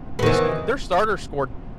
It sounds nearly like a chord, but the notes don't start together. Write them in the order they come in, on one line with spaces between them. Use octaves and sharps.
B3 D#3 E3